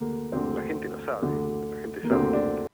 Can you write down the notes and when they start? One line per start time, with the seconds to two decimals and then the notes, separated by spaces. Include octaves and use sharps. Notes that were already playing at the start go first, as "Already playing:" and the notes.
Already playing: D2 D3 A#3
0.32 D2 D3 C4
1.22 D2 D3
2.04 A#3
2.11 D2 D3 C4
2.33 D4